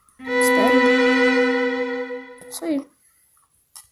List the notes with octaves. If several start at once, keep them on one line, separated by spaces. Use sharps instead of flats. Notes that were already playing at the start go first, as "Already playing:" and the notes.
C4 B4